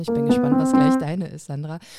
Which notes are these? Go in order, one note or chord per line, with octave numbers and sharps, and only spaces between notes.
A#3
B3
C4
C4